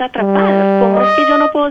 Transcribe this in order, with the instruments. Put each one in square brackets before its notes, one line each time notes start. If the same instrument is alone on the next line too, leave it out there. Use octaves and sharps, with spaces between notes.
[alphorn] G3
[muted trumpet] D#5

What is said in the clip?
atrapadas. ¿Cómo es que yo no puedo